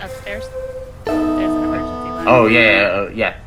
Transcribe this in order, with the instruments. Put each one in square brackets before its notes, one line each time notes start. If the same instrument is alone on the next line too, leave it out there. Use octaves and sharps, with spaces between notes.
[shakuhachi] C5
[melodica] B3 [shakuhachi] D#4 [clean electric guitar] A4 E5
[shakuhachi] E4